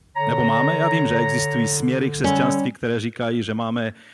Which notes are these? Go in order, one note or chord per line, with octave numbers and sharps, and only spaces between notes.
D3 C#5 A#5
D3 G3 C#4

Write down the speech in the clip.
Nebo máme? Já vím, že existují směry křesťanství, které říkají, že máme